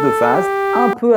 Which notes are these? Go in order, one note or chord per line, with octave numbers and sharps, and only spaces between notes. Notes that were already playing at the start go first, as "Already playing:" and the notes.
Already playing: A4
G4